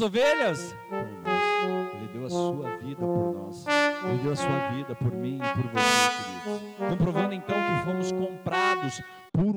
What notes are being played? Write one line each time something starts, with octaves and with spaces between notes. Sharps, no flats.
A#4
F3
G3 A4
F#3 G#4
F#3
F3
A4
F3
D4
F#3
F3 C#4
F#3
C#4
A3 B3
G#3
G3 A#3
G3 B3
G#3 F4
F#3
F#4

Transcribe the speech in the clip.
ovelhas? Por nós. Ele deu a sua vida por nós. Ele deu a sua vida por mim e por você, queridos comprovando então que fomos comprados por